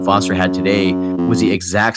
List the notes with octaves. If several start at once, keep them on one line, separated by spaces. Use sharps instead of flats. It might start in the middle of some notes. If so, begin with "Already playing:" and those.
Already playing: F#2
F#2
F2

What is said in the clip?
Foster had today was the exact